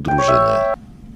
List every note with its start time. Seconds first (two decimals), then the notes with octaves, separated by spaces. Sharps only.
0.08 G5
0.18 C#5
0.28 E5